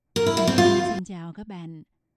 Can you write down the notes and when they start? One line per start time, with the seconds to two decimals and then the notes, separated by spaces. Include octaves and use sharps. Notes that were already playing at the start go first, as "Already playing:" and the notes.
0.16 A#4
0.26 E4
0.37 E4
0.47 C4
0.58 F4